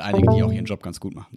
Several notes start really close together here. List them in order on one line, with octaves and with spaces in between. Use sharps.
G3 F#2 A#2 A3